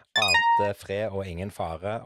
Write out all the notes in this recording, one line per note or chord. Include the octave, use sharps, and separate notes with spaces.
A6
D#6
D#7
A#5